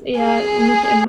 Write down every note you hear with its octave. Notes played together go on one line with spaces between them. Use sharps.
G#4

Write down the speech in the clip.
eher nicht im